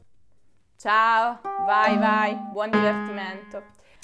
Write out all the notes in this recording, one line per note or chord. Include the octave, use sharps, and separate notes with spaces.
G4
G#3 A#3 D#5
G#3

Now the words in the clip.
Ciao, vai vai, buon divertimento.